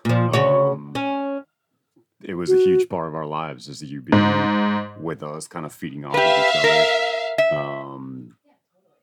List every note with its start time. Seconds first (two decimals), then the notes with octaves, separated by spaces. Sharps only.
0.05 A#2 F3
0.33 C#3 F#4 C#5
0.95 C#4
2.48 F#4
4.12 G#2
6.14 G4 B4 E5 F5
6.64 A#4
7.38 E5